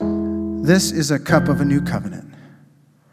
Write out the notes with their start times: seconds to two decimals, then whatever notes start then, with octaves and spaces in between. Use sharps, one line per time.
0.01 E2 G#3 E4
1.29 C#2 A2 C3 F3 G6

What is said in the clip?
this is a cup of a new covenant.